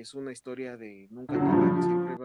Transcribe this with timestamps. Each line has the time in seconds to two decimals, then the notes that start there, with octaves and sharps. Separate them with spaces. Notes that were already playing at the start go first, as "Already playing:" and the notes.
1.29 D3
1.35 F#3
1.41 C#3
1.46 G2
1.52 F3